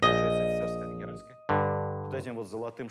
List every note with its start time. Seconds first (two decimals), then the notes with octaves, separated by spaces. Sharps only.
0.02 A#1 D#5
1.49 G2 D3